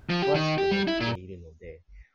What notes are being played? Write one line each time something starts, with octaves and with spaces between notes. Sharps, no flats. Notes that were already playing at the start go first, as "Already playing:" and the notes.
F3
G4
D#3
G4
G3
E4
A#2